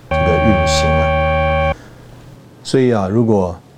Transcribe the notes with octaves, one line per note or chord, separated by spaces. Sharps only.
D#2 C#5 G5